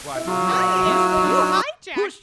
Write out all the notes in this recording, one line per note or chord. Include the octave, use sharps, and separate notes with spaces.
E4
F#3 F4
F#4
F#4
E4
F4
D#4
D4
D#4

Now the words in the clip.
Well, I mean, you I are. But am. who's, who's, you hijacked who's it.